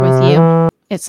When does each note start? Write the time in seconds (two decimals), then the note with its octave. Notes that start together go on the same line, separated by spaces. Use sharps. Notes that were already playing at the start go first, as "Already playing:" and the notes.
Already playing: C3
0.29 D3
0.36 E3